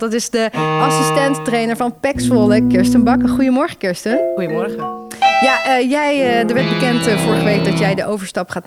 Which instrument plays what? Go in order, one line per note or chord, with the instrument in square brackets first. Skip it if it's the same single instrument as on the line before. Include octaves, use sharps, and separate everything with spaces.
[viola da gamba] D#3
[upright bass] A#1 A#3 [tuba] B3
[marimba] F4 C5 E5
A3 A#4
F#5 C#6
[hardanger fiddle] E5 [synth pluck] G5
[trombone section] F3 G#3
[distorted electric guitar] E3
[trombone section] C2 F#2